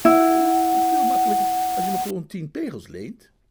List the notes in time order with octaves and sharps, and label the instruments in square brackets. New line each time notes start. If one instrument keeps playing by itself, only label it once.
[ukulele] E4 [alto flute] F#5